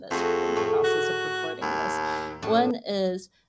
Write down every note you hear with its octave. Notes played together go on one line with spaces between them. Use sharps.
F2 A3 F#4 G#4
A2 A3
F#4
D#2
F#2 A2 A5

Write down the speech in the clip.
this, from the process of reporting this. One is